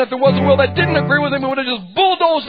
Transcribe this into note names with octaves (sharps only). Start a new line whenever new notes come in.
F#2 D3 F#3
F2 D3 F3